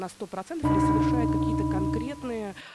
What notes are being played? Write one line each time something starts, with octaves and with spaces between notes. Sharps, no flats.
D2 C3 D4 D#4 D#5 B5